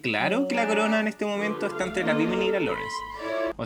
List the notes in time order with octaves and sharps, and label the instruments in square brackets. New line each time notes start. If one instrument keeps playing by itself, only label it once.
[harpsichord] F#3 [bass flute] C#5
[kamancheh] D4 [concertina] G#4 D5 A#5
[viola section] D3 F3 G4 B4
A3 F5
A#3 B3 D4 F4 A4 D#5
A4 A#4
B5 C6
E4 F4 A4 C#5 D5